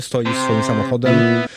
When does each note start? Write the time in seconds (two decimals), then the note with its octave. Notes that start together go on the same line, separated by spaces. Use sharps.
0.26 C3 C5
1.06 A#2 B3 E4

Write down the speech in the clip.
stoi swoim samochodem,